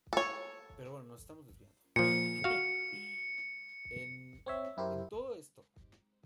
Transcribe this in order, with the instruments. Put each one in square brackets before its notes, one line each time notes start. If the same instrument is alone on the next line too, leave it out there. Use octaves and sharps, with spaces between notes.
[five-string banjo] A4 C#5
[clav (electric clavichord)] A#2 F3 [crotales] C#7
[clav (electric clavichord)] F#4 F5
[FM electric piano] C4 C#5 E5
F#2 E4 G4 A#4 C5